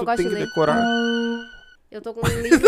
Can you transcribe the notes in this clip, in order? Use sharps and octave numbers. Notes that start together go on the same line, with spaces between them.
F#6
A#3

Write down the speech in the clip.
tu tem de que ler. decorar. Eu tô com um Eu livro.